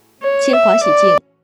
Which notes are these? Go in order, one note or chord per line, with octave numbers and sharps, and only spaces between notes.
C#5
E5
D5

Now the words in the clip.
铅华洗净。